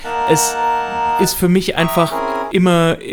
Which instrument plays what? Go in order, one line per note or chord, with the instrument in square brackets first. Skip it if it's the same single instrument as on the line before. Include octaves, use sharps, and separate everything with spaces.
[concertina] A#3 D#4 A#4 F#5 A5
E5 G5 A#5 C#6 D#6
C4 C#4 E4 G#4 A#4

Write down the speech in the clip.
es ist für mich einfach immer,